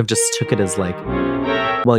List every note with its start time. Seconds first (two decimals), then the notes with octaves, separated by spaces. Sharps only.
0.14 A#4
0.45 D#3 G3
1.04 B1 C3 C#4 F4
1.44 A4 A#4 C#5 E5 G5 A#5